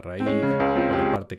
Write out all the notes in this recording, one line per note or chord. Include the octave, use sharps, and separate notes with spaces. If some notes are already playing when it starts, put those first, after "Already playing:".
C4
G#3 C#4
C#3
C#4
C#2
C4 F4
G#3 G4